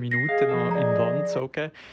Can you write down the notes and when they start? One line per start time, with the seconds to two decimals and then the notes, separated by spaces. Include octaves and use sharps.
0.11 A#6 C7
0.29 G#4 D#5 F5
0.49 F3 A4
0.71 D5 A#5